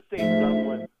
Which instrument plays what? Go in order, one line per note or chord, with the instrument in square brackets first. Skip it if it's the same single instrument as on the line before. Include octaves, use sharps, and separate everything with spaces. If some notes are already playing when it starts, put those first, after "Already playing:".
[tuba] G#2 [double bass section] F3 [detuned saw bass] A3 [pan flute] E5